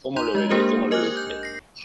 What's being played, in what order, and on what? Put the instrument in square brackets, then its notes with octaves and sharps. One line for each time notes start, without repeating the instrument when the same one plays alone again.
[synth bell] D#4 A#5 C6 G6 F7
G#3 D#5 G6
A#3 D4 G4 A#4 C5 D#5
A#4 D#5 G#5 D6 F6 F#6
G6
A#6 C7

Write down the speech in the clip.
¿Cómo lo, veré, cómo lo ve usted?